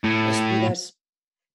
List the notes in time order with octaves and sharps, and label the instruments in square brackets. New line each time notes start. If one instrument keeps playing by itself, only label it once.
[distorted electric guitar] A2